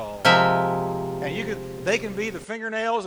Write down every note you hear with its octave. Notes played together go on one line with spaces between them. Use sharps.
C3 F3 G#3 A#4 E5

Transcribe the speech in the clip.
all. And you can, they can be the fingernails